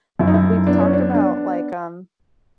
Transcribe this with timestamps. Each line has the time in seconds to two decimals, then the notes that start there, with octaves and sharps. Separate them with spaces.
0.19 F#2 E4
0.27 D#4
0.34 E4
0.67 B3 D4
0.80 C#4
0.93 D4
1.14 B3 D4